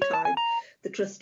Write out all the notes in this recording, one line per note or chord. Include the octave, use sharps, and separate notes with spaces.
C#5
A5
G#5
A#5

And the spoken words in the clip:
time the trust